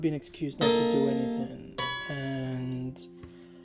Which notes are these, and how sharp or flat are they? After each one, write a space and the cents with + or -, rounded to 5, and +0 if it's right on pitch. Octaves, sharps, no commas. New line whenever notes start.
A#3 +0 A4 +0 D#5 +25
C#5 +25 B5 +0